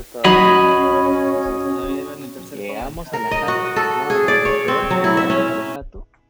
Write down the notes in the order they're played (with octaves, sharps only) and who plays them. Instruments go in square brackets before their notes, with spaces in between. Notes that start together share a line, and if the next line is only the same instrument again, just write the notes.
[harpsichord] F#3 D#4 [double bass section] C#4 [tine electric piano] F#4 G#6 [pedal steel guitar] D#5 B5
[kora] A#4
D#5
F#4
A4
G#4
D5
C#5
C4
F#3
E4
E5
C#4